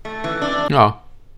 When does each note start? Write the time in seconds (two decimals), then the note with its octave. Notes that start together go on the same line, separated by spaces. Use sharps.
0.05 A3
0.24 E3
0.42 D4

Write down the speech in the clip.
Joo.